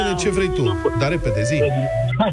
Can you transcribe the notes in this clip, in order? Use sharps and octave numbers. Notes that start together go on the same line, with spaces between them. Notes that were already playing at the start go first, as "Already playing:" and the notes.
F#4
E4
C5
D5
D5
F#5
E5